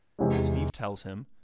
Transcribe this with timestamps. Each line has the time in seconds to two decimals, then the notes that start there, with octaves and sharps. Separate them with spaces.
0.19 E2 C3 E3 G#3